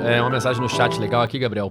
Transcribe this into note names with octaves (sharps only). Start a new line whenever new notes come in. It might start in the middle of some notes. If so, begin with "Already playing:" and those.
Already playing: C#2 C#3 F#3 A3 G6
G6
F#6
E6
C#6
B5
A2 E3 G3 B5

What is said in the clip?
É uma mensagem no chat legal aqui, Gabriel.